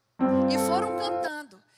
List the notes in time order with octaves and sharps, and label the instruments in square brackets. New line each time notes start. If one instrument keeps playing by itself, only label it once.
[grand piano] G2 [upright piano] C4
[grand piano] F4
A4
F4
F4
F4